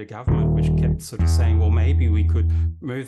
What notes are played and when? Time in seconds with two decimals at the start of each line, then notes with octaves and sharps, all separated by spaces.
0.27 D#1
1.19 E2